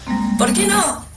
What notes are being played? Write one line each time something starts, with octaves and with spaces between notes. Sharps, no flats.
G3 G#3 A#3 C4